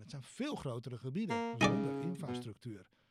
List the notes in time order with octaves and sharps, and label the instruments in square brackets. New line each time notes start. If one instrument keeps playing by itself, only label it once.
[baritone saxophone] A#3
[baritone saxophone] C#3 [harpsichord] D#4 G#4 D5
[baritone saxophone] B2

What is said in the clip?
Het zijn veel grotere gebieden zonder infrastructuur.